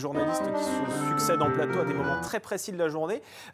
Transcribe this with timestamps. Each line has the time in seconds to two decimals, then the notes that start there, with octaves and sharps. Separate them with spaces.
0.14 B3 D#4
0.28 C4
0.40 G3
0.53 D4
0.66 C4 D4
0.83 D#4
0.91 D3
1.00 A4
1.18 A3
1.44 C3
1.69 F3 A#4
1.86 A#4
1.95 E2
2.03 B4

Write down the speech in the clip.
journalistes qui se succèdent en plateau à des moments très précis de la journée.